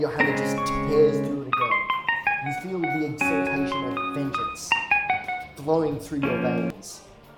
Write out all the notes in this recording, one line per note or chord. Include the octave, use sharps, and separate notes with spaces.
C#3 G#3 C4 A#5
C#6
D#6
C#6
C6
C6
A#5
G#5
F#5
F#5
F#3 C#4 G#5
G#5
C6
D#6
D#6
A#5
G#5
F#5
F#5
F3 A#3 C#4